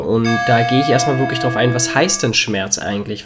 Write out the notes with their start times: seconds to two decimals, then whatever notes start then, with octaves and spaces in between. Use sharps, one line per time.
0.25 F5 D6 G#6 C#7
0.96 E4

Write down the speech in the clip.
Und da gehe ich erstmal wirklich drauf ein, was heißt denn Schmerz eigentlich?